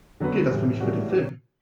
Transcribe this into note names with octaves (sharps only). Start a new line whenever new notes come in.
D3 F#3 B3 F#4 B4
A2 E3 G3
C#3 E3 G3 D4 F#4
C#4 G4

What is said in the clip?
gilt das für mich für den Film.